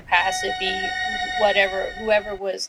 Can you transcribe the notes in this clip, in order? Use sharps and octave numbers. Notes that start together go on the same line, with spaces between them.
F#5 A#6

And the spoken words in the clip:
passed, it'd be whatever whoever was